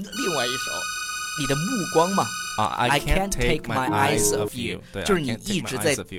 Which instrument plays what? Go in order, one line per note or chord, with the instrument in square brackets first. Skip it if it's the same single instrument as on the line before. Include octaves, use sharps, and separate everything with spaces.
[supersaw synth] D#6 F#6
[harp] A3 E4 F4
[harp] G#1 F#3 C6 [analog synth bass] D#4